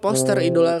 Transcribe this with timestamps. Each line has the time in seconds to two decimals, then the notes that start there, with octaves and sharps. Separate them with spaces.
0.09 C3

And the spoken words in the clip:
poster idola